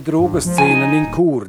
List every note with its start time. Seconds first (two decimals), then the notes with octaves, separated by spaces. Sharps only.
0.19 G2
0.33 C#2
0.45 F3
0.58 G#5
0.70 D#4
1.03 D#1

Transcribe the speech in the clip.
Drogenszene in Chur,